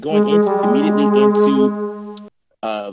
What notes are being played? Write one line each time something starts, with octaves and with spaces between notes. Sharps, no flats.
G#3
G#3
G3
G3
G#3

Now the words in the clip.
going in immediately into uh,